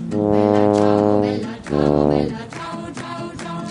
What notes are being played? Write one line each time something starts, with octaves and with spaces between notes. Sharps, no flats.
G#2
D2